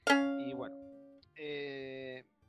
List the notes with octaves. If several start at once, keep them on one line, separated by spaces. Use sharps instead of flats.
C#4 F5